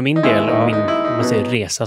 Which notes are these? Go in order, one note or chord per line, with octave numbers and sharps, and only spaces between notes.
D#4
D#2 D#3 G#3 B3 E4
D#4
D#4
E4
D#4
B2 F#3 B3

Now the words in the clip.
min del och ja. min man säger, resa